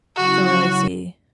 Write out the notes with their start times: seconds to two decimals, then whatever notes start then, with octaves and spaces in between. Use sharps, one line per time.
0.16 C#3 F#3 C#4 E4 F#4
0.47 F#4